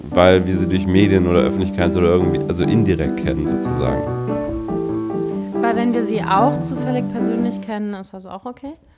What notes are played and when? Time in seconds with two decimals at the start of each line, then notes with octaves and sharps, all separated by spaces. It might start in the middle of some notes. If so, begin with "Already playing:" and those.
0.12 B3 D4
0.32 G2
0.53 E3 G3
0.73 G2
0.95 E3 G3
1.16 G2
1.36 G3 E4
1.58 G2
1.78 G3 E4
1.99 G2
2.19 D3 G3 E4 G4
2.41 G2
2.60 D3 G3 E4 G4
2.81 E3
3.02 G3 B3 E4
3.23 E3
3.44 G3 B3 E4
3.65 B2
3.86 A3 D4 A4
4.06 B2
4.27 A3 D4 A4
4.47 A2
4.68 E3 A3 G4
4.89 A2
5.10 E3 A3 G4
5.31 G2
5.52 G3 E4 G4
5.72 G2
5.93 G3 E4 G4
6.15 E2
6.35 D3 B3 D4
6.55 E2
6.76 D3 B3 D4
6.96 G2
7.18 G3 B3 E4
7.38 G2